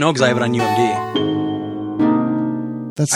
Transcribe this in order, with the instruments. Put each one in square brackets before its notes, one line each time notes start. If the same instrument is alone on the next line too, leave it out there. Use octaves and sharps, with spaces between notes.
[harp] A2 A5 E6
[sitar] F#4 [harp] A4 A5
[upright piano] C6
G#1 G#2 G7
[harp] C3 A#3 D4 [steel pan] D#4